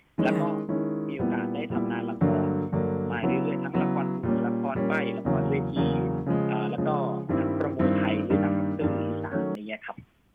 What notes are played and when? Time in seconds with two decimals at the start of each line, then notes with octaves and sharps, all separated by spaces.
0.18 D#3 G#3 C#4 E4
0.68 D#3 G#3 C#4 E4
1.19 A#2 G3 B3 E4
1.70 A#2 G3 B3 E4
2.21 G2 D3 F#3 A#3
2.72 G2 D3 F#3 A#3
3.22 C#3 F#3 B3 E4
3.73 C#3 F#3 B3 E4
4.23 A#2 G3 A#3 C#4
4.75 A#2 G3 A#3 C#4
5.25 E2 C#3 F#3 A#3
5.76 E2 C#3 F#3 A#3
6.26 C#3 F3 G#3
6.78 C#3 F3 G#3
7.28 G2 D#3 G3 C4 E4
7.79 G2 D#3 G3 C4 E4
8.30 G2 D#3 G3 A#3 D4
8.80 G2 D#3 G3 A#3 D4
9.32 D#3 F#3 A3 C#4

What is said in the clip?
แล้วก็มีโอกาสได้ทำงานละครมาเรื่อยๆทั้งละครหุ่นละครใบละครเวทีอ่าแล้วก็หนังโปรโมไทยหรือหนังบักตื้ออีสานนี่ครับ